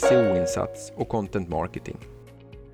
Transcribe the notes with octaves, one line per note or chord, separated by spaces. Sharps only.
A#4 C#5 F#5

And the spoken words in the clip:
SEO-insats och content marketing.